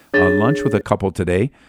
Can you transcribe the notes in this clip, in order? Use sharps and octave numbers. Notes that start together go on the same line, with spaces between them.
D4 G#4 C#5 A6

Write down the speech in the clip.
uh, lunch with a couple today,